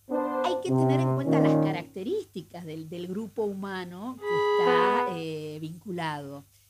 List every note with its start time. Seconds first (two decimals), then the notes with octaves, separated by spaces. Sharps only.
0.10 B3 D4 C5
0.68 C3
1.25 A#2 D#3 C#4
4.20 G#4 B5
4.66 B3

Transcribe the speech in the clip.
hay que tener en cuenta las características del, grupo humano que está eh, vinculado.